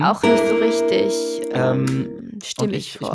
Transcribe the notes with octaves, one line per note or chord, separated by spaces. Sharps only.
A#3 D4 E4 A#4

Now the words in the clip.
mir auch nicht so richtig Ähm, ähm, Und stimmig ich, ich vor.